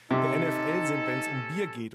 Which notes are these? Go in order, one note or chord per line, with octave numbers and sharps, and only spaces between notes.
C3 C#4 D#4 A4